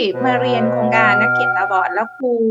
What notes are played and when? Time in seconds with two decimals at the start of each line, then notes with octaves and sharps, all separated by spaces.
0.13 B2 C5 F#6
0.93 F#5 G5 F6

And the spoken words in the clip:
มาเรียนโครงการนักเขียนตาบอดแล้วครู